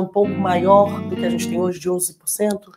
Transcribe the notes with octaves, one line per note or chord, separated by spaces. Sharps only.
G2 D#3 F#3 C4
B3
A3
A3
G2 D#3 F#3 A#3
A#3